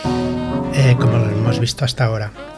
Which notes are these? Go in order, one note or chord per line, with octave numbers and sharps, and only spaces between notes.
F#1 E2 B2 F#3
E2 C#3 F#3
F#2 E3 G#3 C#4
C#3 E3 B3